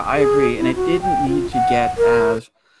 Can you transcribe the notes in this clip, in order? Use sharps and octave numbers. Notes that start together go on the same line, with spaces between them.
G#4
E4
F#4
G5
F4
F#5
A#4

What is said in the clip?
I agree. And it didn't need to get as